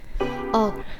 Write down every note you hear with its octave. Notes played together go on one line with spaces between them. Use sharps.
C#2 B3 G4 D6 D#7 F#7